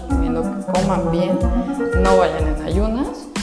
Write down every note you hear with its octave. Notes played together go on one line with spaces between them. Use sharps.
C#4
B3
G3
F#3
E3
F#3
E3
F#3
F#3
A#3
B3
C#4
A#4
A#4
A#4